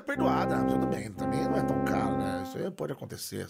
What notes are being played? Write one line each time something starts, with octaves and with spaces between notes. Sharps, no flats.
C2 C4
C#2 C4